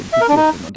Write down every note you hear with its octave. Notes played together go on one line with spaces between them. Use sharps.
E5
A#4
D4
D#4